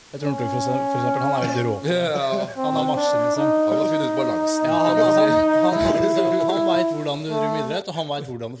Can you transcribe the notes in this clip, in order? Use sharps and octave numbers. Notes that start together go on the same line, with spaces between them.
C#4
C4
D4
D#4
E4
E4
A3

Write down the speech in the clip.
Petter Northug, for eksempel, han er jo rå på det. Han har marsjen, liksom. han har funnet ut balansen, Ja, han, kan man si. han, har liksom, han veit hvordan du driver med idrett, og han veit hvordan du